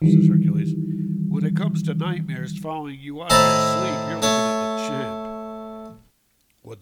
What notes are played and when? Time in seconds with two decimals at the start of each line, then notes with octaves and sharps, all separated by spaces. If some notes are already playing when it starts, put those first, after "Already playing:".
0.02 D#3 E3 G3
3.30 A2 D#3 E4 C5 A5 A#5
4.22 A3 C#5